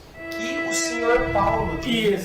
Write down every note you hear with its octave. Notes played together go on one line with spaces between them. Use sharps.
E4 E5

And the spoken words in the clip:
que o senhor Paulo de Isso.